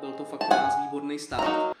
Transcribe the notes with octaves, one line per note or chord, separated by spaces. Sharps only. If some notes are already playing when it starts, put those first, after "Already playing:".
Already playing: G#3 C4
A5
F#5 G#5
A#5
F#3 A#3 D#4